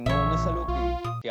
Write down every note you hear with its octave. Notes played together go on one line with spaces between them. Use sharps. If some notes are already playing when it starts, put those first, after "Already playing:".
A#1 A#2 E3 C#5 E5
B1 F4
A#2 D#6